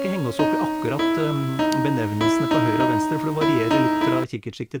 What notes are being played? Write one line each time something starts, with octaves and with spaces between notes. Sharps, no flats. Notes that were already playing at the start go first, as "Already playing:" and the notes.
Already playing: C#4
D#4
E4
D#4
E4
D#4
D#4
E4
D#4
E4